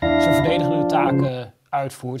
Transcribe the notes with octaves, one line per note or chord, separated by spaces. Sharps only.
E2 D4 E4 F5 A#6
F3 D4 F4
C#3 F3 C5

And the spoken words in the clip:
zijn verdedigende taken uitvoert.